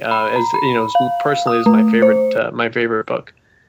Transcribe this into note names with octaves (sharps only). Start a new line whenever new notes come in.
B5
A#5
B5
F5
D#6
A3
C5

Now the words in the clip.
Uh, as you know, personally, is my favorite, uh, my favorite book.